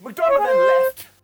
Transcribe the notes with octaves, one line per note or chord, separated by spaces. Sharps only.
E5
C#5
G#4
C5